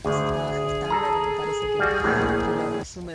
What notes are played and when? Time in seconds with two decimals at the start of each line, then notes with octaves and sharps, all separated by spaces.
0.05 D2 G#4
0.90 A4 A#5
1.79 G3 F#4
2.04 A#1 A2